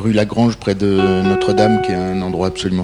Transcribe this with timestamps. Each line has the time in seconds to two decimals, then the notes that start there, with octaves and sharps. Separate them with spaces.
0.98 F#4
1.24 F#4
1.57 F#5